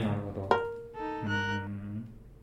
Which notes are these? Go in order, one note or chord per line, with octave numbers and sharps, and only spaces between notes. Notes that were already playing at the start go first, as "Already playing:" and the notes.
A#4
D#4 A4
A#4 F#6